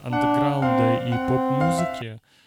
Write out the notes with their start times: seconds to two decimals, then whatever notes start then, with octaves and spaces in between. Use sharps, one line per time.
0.12 D4 F#5
0.62 C4 F5
1.12 C4 F#5
1.61 F5
1.78 E5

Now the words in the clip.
андеграунда и поп-музыки,